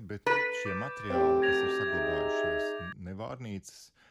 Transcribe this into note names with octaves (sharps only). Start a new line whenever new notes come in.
B4 A6
D6 G6 D7
B1 F#2 A2 C4 G4
G#6 A#6 F7
D#4 G#4 E5